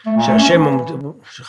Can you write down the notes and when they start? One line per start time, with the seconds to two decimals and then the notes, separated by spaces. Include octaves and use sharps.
0.06 A3
0.17 A#2
0.27 A3
0.38 C#4
0.48 E3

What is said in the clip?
שהשם